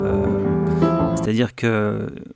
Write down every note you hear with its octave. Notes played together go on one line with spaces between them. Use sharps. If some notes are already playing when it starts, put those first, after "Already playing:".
Already playing: D2 D3 G3 D4
E1
G3
E2
E2
F3 E4
A1